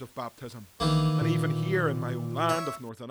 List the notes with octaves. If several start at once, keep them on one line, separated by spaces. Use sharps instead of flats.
A#1 D#3 E3 A#3
A#2
C#5 E5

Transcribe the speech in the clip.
of baptism. And even here in my own land of Northern